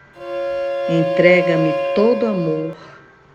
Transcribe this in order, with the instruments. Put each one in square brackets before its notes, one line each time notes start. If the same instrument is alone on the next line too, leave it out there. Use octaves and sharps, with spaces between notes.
[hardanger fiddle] F4 C#5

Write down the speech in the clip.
Entrega-me todo amor